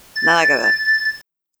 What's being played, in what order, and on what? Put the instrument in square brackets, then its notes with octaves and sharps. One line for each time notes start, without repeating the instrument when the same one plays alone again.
[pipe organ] A6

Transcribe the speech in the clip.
Nada que ver.